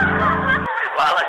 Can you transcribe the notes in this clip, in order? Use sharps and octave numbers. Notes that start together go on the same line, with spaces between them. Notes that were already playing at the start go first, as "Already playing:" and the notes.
Already playing: F2 D3 G3
C6
C#6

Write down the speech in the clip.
Malah